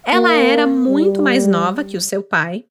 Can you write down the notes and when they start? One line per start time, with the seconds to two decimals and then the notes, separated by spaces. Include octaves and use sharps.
0.14 A#3
0.89 G3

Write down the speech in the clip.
Ela era muito mais nova que o seu pai.